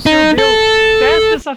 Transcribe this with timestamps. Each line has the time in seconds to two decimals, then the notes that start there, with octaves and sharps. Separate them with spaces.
0.06 D#4
0.38 A4